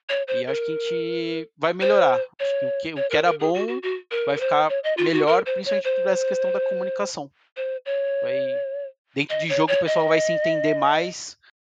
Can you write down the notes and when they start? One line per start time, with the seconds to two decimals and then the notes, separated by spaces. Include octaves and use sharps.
0.09 C#5
0.28 C5
0.47 A#4
1.81 C5
2.40 C#5
2.97 C#5
3.11 A#4
3.25 A#4
3.40 G#4
3.54 F#4
3.68 F#4
3.83 F#4
4.11 A#4
4.35 A#4
4.40 C5
4.69 C#5
4.84 D#5
4.97 F4
5.13 F#4
5.27 A#4
5.46 C5
5.66 C#5
5.84 C5
7.57 C5
7.86 C#5
9.30 D#5
9.49 C#5
9.68 C#5
9.87 D#5